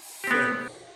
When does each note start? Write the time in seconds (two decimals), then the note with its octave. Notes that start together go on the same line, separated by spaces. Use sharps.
0.24 G4
0.27 C4
0.31 B3